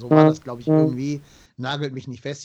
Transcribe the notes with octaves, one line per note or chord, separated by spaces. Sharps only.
D#3
D#3